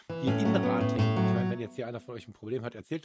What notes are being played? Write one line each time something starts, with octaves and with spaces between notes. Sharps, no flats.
E3
A2 C#4
F#3
B3
A2
A2
F#3